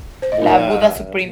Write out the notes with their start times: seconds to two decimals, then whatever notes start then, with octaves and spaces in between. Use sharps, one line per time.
0.22 C5
0.32 D#5
0.42 D#4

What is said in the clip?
la Buda Supreme.